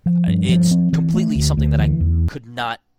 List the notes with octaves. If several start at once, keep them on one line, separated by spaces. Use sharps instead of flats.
F3
G2
F3
C4
E3
A3
D2
D2
E3
E2